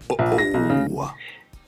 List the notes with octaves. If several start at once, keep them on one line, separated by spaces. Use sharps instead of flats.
A#1
A#6
B1
C#3